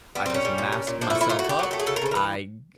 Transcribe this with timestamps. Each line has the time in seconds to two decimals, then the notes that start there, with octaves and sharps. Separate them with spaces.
0.15 G3 B3
0.26 C4
0.30 A#2 C#4
0.45 G3
0.58 A#2
0.72 A#2
0.87 A#2
1.01 F3 D4
1.10 E4
1.15 A3
1.21 E4
1.29 A#2 F4
1.39 F#4
1.44 A#2 G4
1.59 F#3 F#4
1.71 A3 G4
1.80 G#4
1.86 C#3 A4
1.96 A#4
2.02 C#3 C5
2.11 A#4
2.15 E3 B4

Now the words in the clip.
I just masked myself up. I